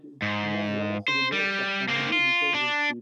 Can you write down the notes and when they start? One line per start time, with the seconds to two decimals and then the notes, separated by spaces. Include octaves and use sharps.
0.22 G#2
1.08 C5
1.32 G3
1.88 A#3 C4
2.12 F4
2.54 D4